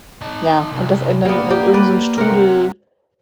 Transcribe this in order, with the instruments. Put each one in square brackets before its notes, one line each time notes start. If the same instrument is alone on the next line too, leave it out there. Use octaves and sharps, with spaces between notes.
[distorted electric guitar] D#4 A5
C2
[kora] G3 B3 [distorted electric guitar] A#3
[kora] G4
B4 D5
[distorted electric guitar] C3 [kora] A#4 F#5